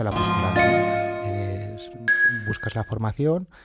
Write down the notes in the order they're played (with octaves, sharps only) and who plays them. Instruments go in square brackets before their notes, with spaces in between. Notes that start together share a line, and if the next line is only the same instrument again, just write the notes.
[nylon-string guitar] G#2 F3
[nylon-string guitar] F4 D#5 [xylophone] A6 C#7
[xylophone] G#6